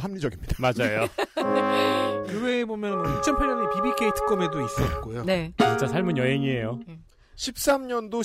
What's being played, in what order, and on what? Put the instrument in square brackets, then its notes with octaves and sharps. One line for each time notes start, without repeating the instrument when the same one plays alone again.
[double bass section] G#2 [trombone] C4 [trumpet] C#5
[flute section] G#4 C#5 D6
[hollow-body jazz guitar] A#3 G4 G#4 F5 F#5